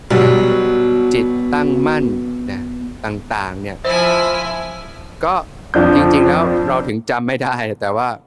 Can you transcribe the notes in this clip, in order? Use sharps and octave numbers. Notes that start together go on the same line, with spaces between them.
B2 F#3 G3
F3 E4 C5 E5 G#5
F2 F3 D4 G6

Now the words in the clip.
นะจิตั้งมั่นนะต่างๆเนี่ยก็จริงๆแล้วเราถึงจำไม่ได้ แต่ว่า